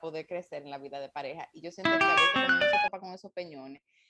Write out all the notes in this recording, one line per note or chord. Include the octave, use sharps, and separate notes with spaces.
E4
G4
C#5
C4
F#6
D5
G#5